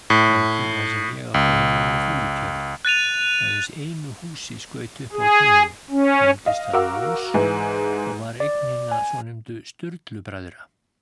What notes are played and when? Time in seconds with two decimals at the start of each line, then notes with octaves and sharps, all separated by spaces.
0.10 A2
1.34 C#2
2.85 F#6 A6 D#7 F7
5.13 G#4
5.90 C#4
6.46 D#5 F5
6.73 F#4 A#4 F5 F#5 D6 E6
7.34 G#2 E3 G#3
8.40 D5
8.92 G#5